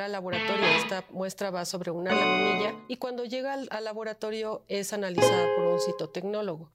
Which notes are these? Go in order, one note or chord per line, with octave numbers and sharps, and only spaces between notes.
A3
G#4 B4
D2 B2 A3 C#5 F#5 C6 D#6
G#4 C5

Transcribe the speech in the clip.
al laboratorio. Esta muestra va sobre una laminilla y cuando llega al, laboratorio es analizada por un citotecnólogo.